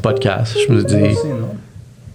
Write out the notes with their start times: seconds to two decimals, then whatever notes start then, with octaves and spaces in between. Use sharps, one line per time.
0.09 G4
0.55 G#4
0.70 F4
0.85 C#5
0.94 D#5
1.03 C#5
1.16 A#4
1.31 C5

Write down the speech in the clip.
podcast. Je me suis dit, Aussi, non?